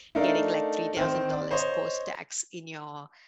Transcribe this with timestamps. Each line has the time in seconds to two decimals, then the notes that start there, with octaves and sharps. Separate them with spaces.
0.15 A3 D4 D#4 A#4 D5 F5
0.97 D#3 C4 C5
1.32 D5
1.51 C5 C#5 D#5